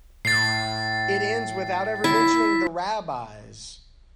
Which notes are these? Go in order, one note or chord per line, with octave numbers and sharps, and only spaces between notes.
A2 A6 C7
E4 B6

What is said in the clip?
It ends without ever mentioning the rabbis